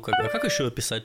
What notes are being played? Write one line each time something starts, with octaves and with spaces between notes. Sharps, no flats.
F#5
A4
D5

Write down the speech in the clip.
как, а как еще описать